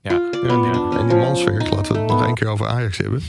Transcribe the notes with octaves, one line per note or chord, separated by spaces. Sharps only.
F4
D5
B3
D4
C#4
F3
D#4
A3
B3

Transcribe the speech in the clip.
ja. Ja, en, die, Ja. en die Manswerk, laten we het nog één keer over Ajax hebben...